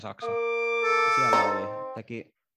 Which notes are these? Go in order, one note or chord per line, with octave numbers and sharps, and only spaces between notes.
A#3 D6
A4
C4 D#4